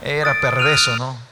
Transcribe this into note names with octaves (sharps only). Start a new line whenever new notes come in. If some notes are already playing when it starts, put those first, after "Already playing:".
D#6 A6 D7
F6 F#6 D#7 F7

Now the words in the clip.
Era perverso, ¿no?